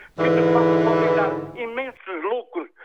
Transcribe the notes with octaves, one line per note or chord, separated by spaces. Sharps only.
G#2 D3 E3